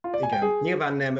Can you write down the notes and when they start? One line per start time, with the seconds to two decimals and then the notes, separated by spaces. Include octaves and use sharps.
0.04 F4
0.14 D5
0.23 G#5
0.32 G5
0.42 G#4